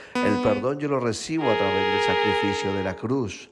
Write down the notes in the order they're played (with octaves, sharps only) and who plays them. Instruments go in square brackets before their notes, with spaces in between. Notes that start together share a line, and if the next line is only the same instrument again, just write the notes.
[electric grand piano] B3
[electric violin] G#4 A#4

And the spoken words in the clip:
El perdón yo lo recibo a través del sacrificio de la cruz.